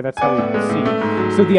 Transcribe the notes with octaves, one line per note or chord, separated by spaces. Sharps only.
G#5
B3 D5 F#5
A2
G#3
A2
A3
G#2
F#3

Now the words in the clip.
That's how we see. So the